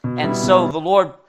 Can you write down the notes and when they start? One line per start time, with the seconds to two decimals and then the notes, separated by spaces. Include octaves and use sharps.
0.04 B2
0.23 G3 B3 E4
0.43 B2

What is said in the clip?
And so the Lord